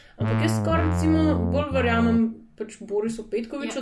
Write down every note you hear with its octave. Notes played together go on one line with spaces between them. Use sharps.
A2
G#2
F2
F2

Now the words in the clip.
ampak jaz skoraj recimo bolj verjamem pač Borisu Petkoviču, Ja.